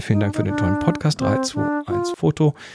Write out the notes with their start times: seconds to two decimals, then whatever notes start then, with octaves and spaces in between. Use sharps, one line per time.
0.11 D#4
0.23 D4
0.34 D#4
0.47 D4
1.19 C4
1.54 D4
1.89 F4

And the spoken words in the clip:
Vielen Dank für den tollen Podcast. 3, 2, 1 Foto.